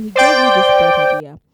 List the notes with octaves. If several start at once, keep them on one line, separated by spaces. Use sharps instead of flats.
C5 D5 G5